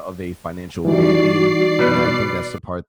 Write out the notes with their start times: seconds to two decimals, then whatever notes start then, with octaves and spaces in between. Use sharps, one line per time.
0.85 E3 G3 D#4 F#4 D5 C7
1.79 B2 B4